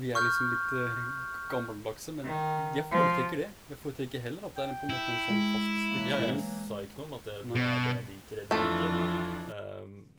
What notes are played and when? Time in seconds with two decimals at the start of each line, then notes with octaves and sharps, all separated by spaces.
0.15 C#6 F6 G6
2.24 D#3
2.91 F3
4.57 G5
4.90 E4
5.30 G#3
5.91 E3 F#3 A#3
7.55 B2
8.51 F2 E3 A3 D4 F4 A4